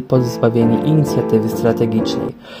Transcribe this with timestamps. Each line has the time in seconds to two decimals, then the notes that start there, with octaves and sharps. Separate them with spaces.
0.15 E3 A3 E4
0.61 G2 D3 F3 A3 D4
1.07 E3 A3 E4 G4
1.52 G2 F3 A#3
1.97 E3 A#3 C#4 G4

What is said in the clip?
pozbawieni inicjatywy strategicznej.